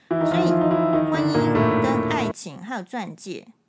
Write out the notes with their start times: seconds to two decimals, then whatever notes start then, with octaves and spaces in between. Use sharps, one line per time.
0.11 E3 E4
0.21 D#3 D#4
0.31 F3 F4
0.42 F4
0.51 E4
0.61 D#4
0.70 E3 E4
0.93 D#3 D#4
1.14 D3 D4
1.34 A#2 A#3
1.55 A2 A3